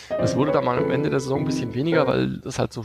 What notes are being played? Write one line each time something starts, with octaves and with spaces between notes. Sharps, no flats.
D#5
F2 C#3 E3 C5 D5
B4 C#5
F2 C#3 E3 A4 B4
F2 C3 D#3
C3 A#4 C5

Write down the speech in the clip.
Das wurde dann mal am Ende der Saison ein bisschen weniger, weil das halt so